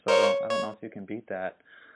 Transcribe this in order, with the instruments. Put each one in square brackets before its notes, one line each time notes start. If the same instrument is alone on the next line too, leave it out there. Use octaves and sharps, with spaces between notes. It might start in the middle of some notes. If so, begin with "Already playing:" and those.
[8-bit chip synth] A#4 C5 [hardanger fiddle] C#5
[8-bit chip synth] C#5